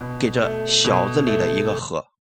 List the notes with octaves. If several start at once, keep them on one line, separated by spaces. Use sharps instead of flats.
B2
A3
B2
A3